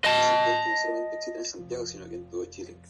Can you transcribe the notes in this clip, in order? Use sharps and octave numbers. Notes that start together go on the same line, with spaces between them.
D#5 A5